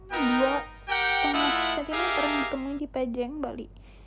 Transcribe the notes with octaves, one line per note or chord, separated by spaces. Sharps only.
B3 D#4 A#4 G5
G4 A#4 F#5 G5
A3 E4 F4 D#5 F#5
D#4 G4 G#4 A#4 E5 F5